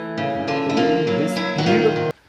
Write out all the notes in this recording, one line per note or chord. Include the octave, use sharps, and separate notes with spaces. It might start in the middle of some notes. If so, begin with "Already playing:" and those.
Already playing: E3 A3
C#3
D3 F4
E4
A#3 F4
F#3 E4
F#3 E4
F#4
D#3 F4
C3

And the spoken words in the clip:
Né? Porque ele respira